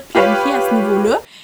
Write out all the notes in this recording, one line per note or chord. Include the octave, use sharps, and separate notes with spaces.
F4 G4 B4 C#5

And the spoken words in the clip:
de planifié à ce niveau-là,